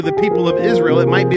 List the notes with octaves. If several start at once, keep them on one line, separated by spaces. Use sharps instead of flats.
G4
G#4
F3 A#4
C5
F3
A#4
C3
G#4
F3